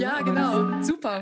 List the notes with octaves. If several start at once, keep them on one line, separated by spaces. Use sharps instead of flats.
F#3
A#3 C#4
F#3 G#4
A#3 C#4